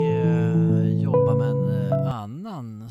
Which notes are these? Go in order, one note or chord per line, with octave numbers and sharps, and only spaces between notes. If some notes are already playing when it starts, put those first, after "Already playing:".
Already playing: E3 A4
A2
E3
A2
E3
A2
A2
A2
C#3 B4
C#3
C#3
F#3
C#3
C#3 E5